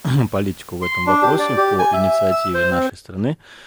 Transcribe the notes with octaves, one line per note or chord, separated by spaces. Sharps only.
C6
D4
G4
D5
G4
G#5
E5
E6
C5
C4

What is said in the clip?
политику в этом вопросе по инициативе нашей страны,